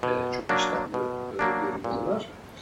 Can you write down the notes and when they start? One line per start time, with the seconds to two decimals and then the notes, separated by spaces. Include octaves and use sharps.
0.03 B2
0.49 F#3 A#3 D4
0.94 B2
1.39 F#3 A#3 D4
1.84 A#2